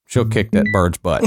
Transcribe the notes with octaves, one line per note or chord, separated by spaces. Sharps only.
A2
G#3
B6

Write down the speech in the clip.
She'll kick that bird's butt.